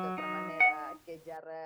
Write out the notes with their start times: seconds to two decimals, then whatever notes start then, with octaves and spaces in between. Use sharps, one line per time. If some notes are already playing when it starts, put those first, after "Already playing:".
Already playing: F#3
0.18 D#4
0.60 F#5